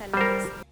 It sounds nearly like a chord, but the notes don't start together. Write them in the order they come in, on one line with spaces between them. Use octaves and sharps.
G3 C5 A#4